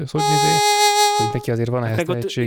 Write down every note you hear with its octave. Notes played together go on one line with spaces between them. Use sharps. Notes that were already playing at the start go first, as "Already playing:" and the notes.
G#4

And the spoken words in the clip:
az hogy izé, hogy neki azért van ehhez tehetsége.